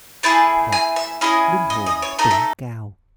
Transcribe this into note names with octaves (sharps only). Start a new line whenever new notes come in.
A3 E4 G#4 A5
G#5
E5
C#4 E4 G#4 D#5
D#5
D#5
C#5
A3 D#4 A4 D#5
E5